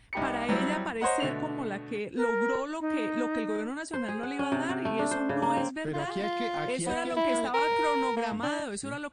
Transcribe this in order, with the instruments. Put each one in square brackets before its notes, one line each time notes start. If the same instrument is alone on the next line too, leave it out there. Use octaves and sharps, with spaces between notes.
[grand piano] C2 D#4 G4 B5 C#7
F#3 G3 C4 E4
C5 C#5 D#5 F#5 A#5
B2 D3 A3 F7
[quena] A#4
D#4
[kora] C5
G#4
F#5
C#4
C3
C3
A3
D4
C5
C#3
A#3
C4
[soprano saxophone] F4
F4
B3
E4
A#4
A#3
D4